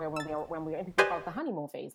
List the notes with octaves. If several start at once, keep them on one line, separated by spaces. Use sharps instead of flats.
E6 A6
G4 B4 C5 D5 D#5 G#5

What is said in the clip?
where when we are when we are and people call it the honeymoon phase.